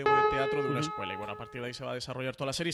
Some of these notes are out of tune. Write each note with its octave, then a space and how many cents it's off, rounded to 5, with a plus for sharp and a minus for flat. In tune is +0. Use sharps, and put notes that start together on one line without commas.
G#4 +35